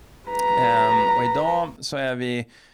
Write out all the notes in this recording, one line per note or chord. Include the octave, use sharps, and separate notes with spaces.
B4 A#5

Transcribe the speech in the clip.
Um, och idag så är vi